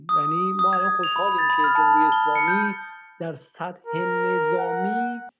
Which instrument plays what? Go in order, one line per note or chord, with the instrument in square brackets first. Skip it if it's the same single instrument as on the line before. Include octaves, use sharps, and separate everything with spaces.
[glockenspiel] D#6
D#6
G#6
F7
B5
A6
B5
F6
A5
G7
C#7
G6
[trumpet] A#4
F#5